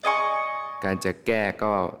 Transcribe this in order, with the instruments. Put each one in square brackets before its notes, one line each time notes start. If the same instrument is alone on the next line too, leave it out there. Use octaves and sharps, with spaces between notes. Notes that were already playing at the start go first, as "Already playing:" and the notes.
[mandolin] D5 D#5 G#5 C#6